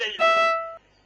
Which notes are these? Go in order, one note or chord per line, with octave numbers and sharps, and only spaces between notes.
E5